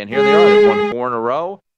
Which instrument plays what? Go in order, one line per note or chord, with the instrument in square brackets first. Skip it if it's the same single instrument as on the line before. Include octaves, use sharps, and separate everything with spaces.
[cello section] G#3 G#4